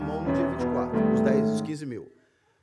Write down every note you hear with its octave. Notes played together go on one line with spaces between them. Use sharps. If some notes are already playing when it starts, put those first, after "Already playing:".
Already playing: D#2 D#3 G3 A#3
E1 E2 C3 E3 C#4
E1 E2 B2 B3
E2 C3 D#3 G3 A3 B3
G#2 D#3 G#3 C#4 E4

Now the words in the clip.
mão no dia 24, os, 10, os 15 mil.